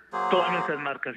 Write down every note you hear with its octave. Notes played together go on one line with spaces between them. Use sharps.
F#3 A#3 G#4 C5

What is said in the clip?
todas nuestras marcas.